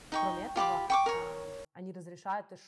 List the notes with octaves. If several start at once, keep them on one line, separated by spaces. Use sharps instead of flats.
D#4 G5 C#6
F4 G4 B5 D6
G5 C#6 D6
A#4 C#5